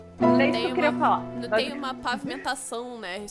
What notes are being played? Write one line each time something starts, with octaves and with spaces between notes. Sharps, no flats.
B2 B3 F4 E5 B5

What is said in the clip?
Não é isso que eu queria falar. Não tem uma pavimentação, né?